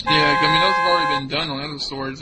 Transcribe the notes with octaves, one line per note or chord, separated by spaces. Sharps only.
C5 G#5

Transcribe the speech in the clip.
Yeah, I mean those have already been done on other swords.